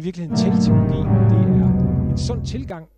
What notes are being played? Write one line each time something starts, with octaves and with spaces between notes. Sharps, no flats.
G#2 B2 D3 F#3 A3 A#3
F1 G#2 C3 D#3
A2 C#3 F#3 G3
F1 C#2 B2